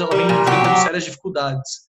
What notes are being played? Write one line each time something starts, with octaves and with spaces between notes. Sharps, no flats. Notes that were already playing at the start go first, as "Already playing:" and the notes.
Already playing: A#4
G3
A#2
F#3 G4
F#3